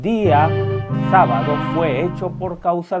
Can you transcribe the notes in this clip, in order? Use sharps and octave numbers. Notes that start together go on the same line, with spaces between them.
G#2 C3 D#3 G3 G4 D5
C3 D#3 G#3 C4 D#4